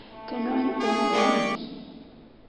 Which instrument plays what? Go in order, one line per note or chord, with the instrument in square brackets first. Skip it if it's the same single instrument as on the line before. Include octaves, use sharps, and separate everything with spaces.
[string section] A3
[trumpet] G#4
[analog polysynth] G#3 A#3 [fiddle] G4 C#6 [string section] D5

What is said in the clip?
que no entendemos,